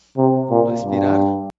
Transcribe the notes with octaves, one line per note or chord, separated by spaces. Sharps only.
C3
A#2
G2